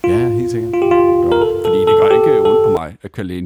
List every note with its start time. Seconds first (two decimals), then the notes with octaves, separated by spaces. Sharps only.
0.04 F4
0.73 F4
0.82 G4
0.91 F4
1.32 A#4
1.42 A4
1.65 A4
1.87 A4
2.11 G4
2.45 A4